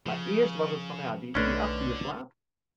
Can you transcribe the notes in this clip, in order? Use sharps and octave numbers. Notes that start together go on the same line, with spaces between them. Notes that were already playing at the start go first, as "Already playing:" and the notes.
C#3 F3 G#4
B1 D3 D#3 A3 C#4 D4 B4